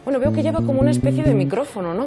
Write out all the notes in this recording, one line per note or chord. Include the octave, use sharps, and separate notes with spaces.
A2
A#2
B2
C3
C#3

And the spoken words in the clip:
Bueno, veo que lleva como una especie de micrófono, ¿no?